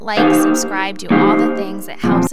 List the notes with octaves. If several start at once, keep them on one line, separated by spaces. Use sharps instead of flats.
A#3 D#4 G4 C5 F5
A#3 D#4 G4 C5 F5
A#2 F3 C4